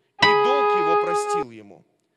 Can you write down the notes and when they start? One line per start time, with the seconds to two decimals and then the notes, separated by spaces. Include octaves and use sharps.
0.22 G#4 B5